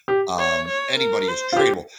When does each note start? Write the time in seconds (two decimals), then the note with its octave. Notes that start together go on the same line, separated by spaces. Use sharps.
0.08 G4
0.38 C#5
0.68 C#5
0.97 A#4
1.27 C5
1.52 F4
1.57 G4